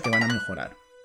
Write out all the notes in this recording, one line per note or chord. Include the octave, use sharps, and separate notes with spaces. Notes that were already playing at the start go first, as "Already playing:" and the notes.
D6
B5
A#5
F#6